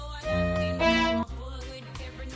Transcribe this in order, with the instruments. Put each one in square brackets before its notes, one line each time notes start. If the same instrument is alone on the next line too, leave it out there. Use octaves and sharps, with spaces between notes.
[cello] F2 D#5
[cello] A#3 [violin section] E4